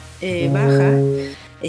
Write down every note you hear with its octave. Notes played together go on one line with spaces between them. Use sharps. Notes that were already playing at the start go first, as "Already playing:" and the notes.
C#3